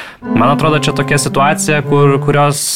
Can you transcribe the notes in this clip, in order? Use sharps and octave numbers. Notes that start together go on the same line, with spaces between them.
A3 B3
C#3 C4
G3
D3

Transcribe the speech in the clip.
Man atrodo, čia tokia situacija, kur, kurios